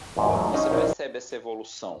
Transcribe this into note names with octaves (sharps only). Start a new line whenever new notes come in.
E2 G#2
F3 F#3 A3
C#4 D#4 D#5 F5 F#5
A#1 E4 A#4 C5 D5